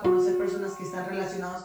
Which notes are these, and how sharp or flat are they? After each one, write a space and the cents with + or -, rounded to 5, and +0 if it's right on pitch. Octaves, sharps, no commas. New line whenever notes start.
F#4 -35